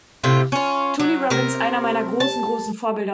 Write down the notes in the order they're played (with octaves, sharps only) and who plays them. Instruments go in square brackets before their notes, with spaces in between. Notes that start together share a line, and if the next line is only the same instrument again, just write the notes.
[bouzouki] A2 C3 F4
C#4 F4
F#3
C3 A#4
A5